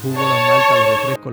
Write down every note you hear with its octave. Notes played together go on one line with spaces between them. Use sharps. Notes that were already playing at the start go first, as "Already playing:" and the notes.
C#5 A5